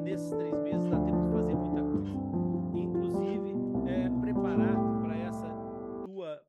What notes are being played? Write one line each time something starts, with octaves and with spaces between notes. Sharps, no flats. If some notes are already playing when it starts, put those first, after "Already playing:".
Already playing: E3 D4
D4
A4
D4
F3
D2
F3
A3
D2
D3
G2
C4
F3
F4
F3
F4
G3
G3
B2
C2
B2
B2
G3
A2
G4